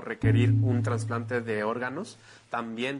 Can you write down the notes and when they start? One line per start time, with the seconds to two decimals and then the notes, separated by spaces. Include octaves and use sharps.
0.23 A2 B3 C#4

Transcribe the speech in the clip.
requerir un trasplante de órganos, también